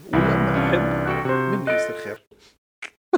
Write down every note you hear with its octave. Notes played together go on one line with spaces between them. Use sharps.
C2 C#3 E3 E4 F#4
C#4 D4 F4
F#4 A4 G5
C3 F#4 C5
F4 A4 D#5 F#6 D7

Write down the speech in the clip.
ولما أحب مني يصير خير.